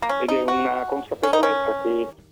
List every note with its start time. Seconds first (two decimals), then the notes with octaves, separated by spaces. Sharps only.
0.02 A#3
0.09 C#4
0.28 D#4
0.48 F#4
1.23 C#4
1.33 D#4
1.43 C#4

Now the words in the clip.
ed è una consapevolezza che